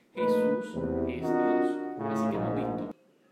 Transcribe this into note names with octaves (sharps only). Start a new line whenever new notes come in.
A#1 A3 A#3 D#4 B4
E2 C3
C4 D4 F4 F#4 A#4 D#5
A2 C#3
A#1 G#2